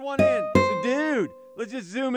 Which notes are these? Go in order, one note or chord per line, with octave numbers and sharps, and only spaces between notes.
D#5
C5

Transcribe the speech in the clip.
one in. It's a dude. Let's just zoom